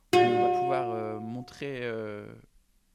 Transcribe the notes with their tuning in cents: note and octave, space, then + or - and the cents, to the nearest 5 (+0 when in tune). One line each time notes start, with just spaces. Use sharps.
F#4 -45